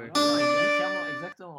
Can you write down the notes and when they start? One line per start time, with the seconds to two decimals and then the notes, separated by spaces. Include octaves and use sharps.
0.15 D4
0.38 D5